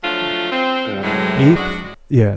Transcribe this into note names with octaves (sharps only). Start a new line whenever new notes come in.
F3 F#3 A3 D4 F4
C4
A2 C3 E3 F#3 G#3
G#3 D4 F#4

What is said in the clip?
Um, Eighth. um, Yeah.